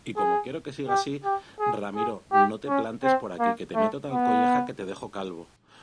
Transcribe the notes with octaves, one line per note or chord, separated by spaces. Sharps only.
G#4
G4
G4
G#4
G#4
G4
C#4
C4
A#3
A3
B3